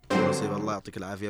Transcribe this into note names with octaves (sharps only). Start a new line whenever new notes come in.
G2 D3 F#3 C4 C5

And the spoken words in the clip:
أبو نصيب الله يعطيك العافية.